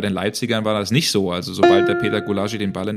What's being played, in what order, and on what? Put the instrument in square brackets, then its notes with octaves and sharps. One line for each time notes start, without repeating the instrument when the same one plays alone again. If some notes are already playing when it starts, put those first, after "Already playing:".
[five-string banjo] F4